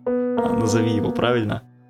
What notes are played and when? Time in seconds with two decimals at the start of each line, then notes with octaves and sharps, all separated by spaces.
0.06 B3
0.37 A#3
0.68 B3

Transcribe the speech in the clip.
а, назови его правильно.